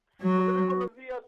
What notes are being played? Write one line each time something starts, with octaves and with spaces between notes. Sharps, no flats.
F#3 F#4